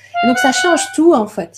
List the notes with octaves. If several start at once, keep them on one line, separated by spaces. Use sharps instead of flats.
F5
F#5
F#5
G5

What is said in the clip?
Et donc ça change tout en fait.